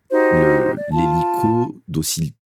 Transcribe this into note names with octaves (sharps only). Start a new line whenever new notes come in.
D#4 F#4 G4 C5
D5
F4 A5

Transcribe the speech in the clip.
l'hélico d'aussi